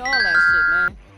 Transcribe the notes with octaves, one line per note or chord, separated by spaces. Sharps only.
B6
G6
G#6
G6
F6